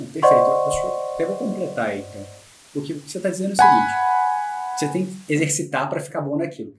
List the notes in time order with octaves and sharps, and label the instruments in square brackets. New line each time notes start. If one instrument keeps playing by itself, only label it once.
[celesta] C5 D5 D#5 F#5 C6 C#6
[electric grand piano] F#5 G#5 B5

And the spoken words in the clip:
Perfeito. Eu acho que eu até vou completar aí, então. Porque o que você está dizendo é o seguinte: você tem que exercitar para ficar bom naquilo.